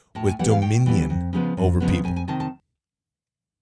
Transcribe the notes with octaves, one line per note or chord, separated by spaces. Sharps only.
A2 A5
G#5
E3 G3 B3 F#5
F5
A2 G5
E3 G3 B3
F2
C#3 F3 G#3 B3
F2
C#3 F3 G#3 B3
F2 G#5
G#5
C3 D#3 A5
A5